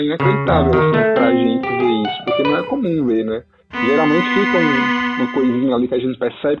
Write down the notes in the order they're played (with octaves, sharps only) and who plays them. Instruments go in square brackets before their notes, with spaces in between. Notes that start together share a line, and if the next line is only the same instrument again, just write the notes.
[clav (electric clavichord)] C#3
E2
D#3
A3
C4
G4
G#4
F#5
D5
B4
[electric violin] B3 C6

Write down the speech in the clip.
é inacreditável, assim, pra gente ver isso, porque não é comum ver, né? Geralmente fica um- uma coisinha ali que a gente percebe